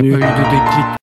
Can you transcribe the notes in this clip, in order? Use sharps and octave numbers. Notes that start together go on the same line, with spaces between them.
A#2 A3 D4 D#5 G5
G5 A#5
A5 C6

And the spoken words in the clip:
Il n'y a pas eu de déclic.